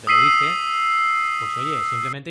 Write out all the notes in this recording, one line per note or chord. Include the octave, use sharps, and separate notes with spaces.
D#6 E6 B6 C7 D#7 F#7